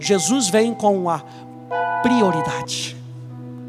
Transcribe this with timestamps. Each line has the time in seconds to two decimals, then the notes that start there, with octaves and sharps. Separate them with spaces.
0.03 G5 C7
1.71 B4 F5 G#5 A5